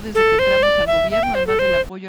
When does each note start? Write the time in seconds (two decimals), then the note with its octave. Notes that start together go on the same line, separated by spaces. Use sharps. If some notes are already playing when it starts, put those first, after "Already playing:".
0.15 A4
0.39 C5
0.63 D5
0.87 E5
1.11 E5
1.23 G5
1.35 C5
1.47 A4
1.59 C5